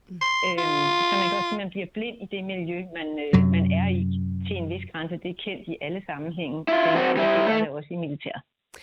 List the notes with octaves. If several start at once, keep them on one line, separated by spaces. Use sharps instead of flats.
C6
F4
F#2 C3 F#3
E4 F4
C4 F#4
G3 E4
A3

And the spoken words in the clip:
Mm. Øhm, så man kan også sige, at man bliver blind i det miljø, man, øh, man er i til en vis grænse. Det er kendt i alle sammenhænge. Tænker jeg, det gælder det også i militæret.